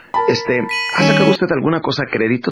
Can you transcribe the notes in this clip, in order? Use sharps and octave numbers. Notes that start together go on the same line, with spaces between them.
A#4 A5 B5
B6 D#7 F#7
D#3 G3 C#4 E6 E7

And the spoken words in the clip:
este, ¿ha sacado usted alguna cosa a crédito?